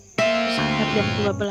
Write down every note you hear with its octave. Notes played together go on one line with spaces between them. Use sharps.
A#3 C4 F4 E5
D2
A#1 G2 C#4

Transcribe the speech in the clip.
Terus sekitar jam 12